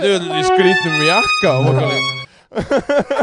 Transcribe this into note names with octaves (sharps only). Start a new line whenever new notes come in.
F#4
A5
D#6
C3
C#6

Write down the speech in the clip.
Veit, í skrítnum jakka. Og fólk alveg